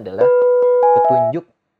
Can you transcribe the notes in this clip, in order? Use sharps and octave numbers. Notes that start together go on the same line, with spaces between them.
B4
B4
B4
G#5
E5